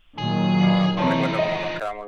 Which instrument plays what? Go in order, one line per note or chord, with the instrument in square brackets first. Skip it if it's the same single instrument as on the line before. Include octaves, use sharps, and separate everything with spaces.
[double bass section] A#2 D#3 F#3 [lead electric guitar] G#4
[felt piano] C3 C#5 A5 [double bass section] E3 [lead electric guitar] F3 D#4
[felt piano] D#5